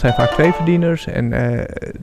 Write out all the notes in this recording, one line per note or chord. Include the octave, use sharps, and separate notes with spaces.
F#5
D5
F4
A4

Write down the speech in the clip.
zijn vaak twee verdieners. En, eh,